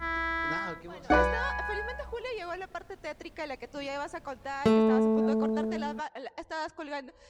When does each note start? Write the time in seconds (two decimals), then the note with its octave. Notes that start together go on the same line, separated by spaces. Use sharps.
0.01 E4
1.10 B1 B4 D5 F#5 G#5
4.66 A3